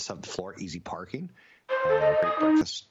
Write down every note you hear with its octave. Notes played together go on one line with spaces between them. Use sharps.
C5
A4
D#5
D#5
D#6
D#4